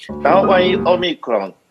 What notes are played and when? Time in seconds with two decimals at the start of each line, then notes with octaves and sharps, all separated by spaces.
0.09 D2
0.26 D3 G3 A#3
0.43 D2 D#6
0.60 D3 G3 A#3
0.78 A#2